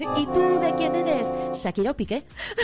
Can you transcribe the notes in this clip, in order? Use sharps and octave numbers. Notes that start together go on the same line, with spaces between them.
G#2 B2 C4 G#4 D5 A5
D3 F3 C4 F#4